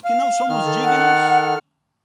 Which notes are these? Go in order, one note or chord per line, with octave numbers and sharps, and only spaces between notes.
F5
D#3 F6
A4
F#5